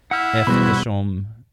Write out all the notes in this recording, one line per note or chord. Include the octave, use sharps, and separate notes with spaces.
E4 F#5 F6
E2 B2 G3 F#4 C5 B5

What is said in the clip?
eftersom